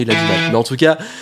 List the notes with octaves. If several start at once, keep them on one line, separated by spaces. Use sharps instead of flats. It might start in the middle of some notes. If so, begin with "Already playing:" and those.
E3